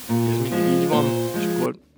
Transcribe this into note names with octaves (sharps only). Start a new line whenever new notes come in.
A#2
F3 G#3
A#2 C5
F3 G#3